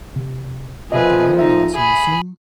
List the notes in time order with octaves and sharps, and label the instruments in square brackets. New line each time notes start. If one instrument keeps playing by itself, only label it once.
[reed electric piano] C3
[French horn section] F2 A#2 F3 [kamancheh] G#4 B4 [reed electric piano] D#5 E5
[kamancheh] D#4 [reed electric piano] E5
[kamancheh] G#4 B5